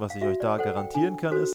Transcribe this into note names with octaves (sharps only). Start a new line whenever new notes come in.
F5
F#4 E5
D5
A4 C5 F#5
G5
D4 G#5
F#4 A4 C5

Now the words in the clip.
was ich euch da garantieren kann, ist,